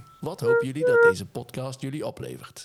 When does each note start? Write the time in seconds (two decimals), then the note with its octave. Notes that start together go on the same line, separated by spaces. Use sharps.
0.43 A#4
0.80 B4
0.93 A#4